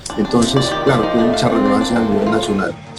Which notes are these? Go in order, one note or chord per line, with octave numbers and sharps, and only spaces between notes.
D4
C3 D4
F3
D#3 D5
G4
F3 D5
D#4
A3 D4
F5
C4 D4
D4
A#3 D4
A4
A3 A4
F4
D4